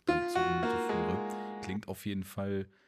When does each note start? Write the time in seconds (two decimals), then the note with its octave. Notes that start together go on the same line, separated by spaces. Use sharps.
0.08 F4
0.35 F#4
0.63 A#3
0.89 G#3